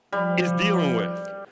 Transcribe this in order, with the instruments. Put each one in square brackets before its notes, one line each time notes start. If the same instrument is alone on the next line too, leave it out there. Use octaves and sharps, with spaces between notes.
[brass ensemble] F3 [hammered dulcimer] G3